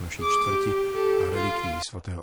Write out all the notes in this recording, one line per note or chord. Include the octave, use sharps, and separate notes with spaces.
G#4 D6
G4
G4 A4
F4